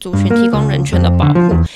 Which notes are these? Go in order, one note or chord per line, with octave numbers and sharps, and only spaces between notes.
G2
A#3
C#2
F2
D3
F3
E2